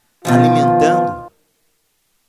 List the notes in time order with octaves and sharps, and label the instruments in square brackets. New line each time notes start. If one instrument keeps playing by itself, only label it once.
[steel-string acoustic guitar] B2 D#3 F3 [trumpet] F4